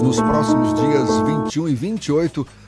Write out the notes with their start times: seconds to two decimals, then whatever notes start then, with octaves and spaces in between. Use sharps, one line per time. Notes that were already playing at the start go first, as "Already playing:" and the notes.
Already playing: A#2 D#4 A4
0.17 A3
0.48 D#4
0.78 A4
1.08 A3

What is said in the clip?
Nos próximos dias 21 e 28,